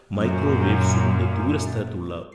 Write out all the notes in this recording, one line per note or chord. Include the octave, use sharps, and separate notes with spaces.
F#2 A#2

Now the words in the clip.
മൈക്രോവേവ്സ് കൊണ്ട് ദൂരസ്ഥലത്തുള്ള